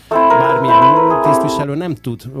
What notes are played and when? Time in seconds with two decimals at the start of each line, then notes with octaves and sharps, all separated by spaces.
0.11 A3 C4 E4 A4
0.30 A#4
0.44 A#4
0.49 B4
0.68 A3 C4 E4 C5
0.82 B4
0.96 A#4
1.10 G#4
1.24 A3 C4 E4 G4